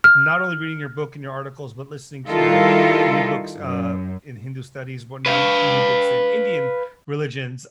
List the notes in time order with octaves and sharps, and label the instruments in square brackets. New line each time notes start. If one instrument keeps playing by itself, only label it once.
[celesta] F6
[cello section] D#3 G3 E4 F4 A4 A#4
F#2
[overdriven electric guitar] B4 F5